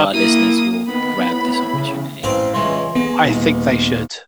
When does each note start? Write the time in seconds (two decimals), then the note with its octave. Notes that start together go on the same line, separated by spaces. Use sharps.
0.13 A#3 E4 D#6
0.88 D#3 B3 B5
1.23 A2
1.73 C#3
2.23 A1 C4 C5 F5
2.54 C#2 E3 G#3 C6
2.95 G#3 B3
3.25 D#1 D#4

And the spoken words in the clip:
Um, our listeners will grab this opportunity. I think they should.